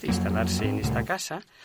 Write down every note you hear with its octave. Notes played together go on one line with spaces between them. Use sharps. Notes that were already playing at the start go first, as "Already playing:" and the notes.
F2 F#3 A#3
G#2 C4
C2 A2 D3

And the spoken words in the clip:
de instalarse en esta casa,